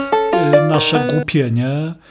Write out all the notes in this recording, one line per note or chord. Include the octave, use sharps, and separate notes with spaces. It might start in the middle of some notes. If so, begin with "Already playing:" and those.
Already playing: C#4
A4
F4
D5
D#3
B3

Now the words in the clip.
y, nasze głupienie